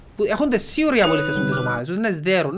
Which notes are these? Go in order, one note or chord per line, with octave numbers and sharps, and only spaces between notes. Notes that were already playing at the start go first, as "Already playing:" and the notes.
D#4 B4 C#5
D3 G3
D6 F6 F#6